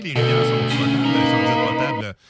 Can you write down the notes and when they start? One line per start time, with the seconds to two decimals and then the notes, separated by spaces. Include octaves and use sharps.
0.16 D2 B2 A4
0.69 C#4
1.05 A#3 D#4 B4 A#5